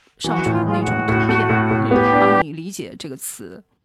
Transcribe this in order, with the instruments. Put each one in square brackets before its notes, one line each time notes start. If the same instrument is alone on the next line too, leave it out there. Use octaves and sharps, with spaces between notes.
[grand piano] E3 [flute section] F#4
[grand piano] A2
[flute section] F4
[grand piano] G#3 [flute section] F4
[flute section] F#4
[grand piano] A2
A2
A3
A2
A2
[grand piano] B3 [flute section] G4
[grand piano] D4